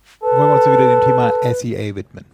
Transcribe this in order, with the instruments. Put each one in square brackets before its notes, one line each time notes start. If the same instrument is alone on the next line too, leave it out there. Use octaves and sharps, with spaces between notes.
[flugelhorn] A4 [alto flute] B4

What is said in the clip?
Wollen wir uns wieder dem Thema SEA widmen.